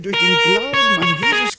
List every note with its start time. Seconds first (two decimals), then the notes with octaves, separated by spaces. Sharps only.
0.13 A#4
0.74 C#5
1.03 C#5
1.23 A#4
1.32 G#4